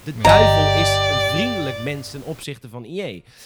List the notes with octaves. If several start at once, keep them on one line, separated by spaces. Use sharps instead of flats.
G1 G4 D5 D#5 A#5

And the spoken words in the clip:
De Ja. duivel is een vriendelijk mens ten opzichte van EA.